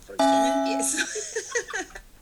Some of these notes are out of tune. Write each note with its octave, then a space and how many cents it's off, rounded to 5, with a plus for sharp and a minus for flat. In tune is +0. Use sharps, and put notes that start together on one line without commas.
C#4 -20 E5 +5 G#5 +0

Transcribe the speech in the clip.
¿Por quién empiezo?